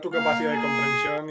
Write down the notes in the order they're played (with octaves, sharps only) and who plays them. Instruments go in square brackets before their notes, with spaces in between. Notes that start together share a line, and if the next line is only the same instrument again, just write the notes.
[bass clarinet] A#3 [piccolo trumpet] F5
[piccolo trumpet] G#4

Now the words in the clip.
tu capacidad de comprensión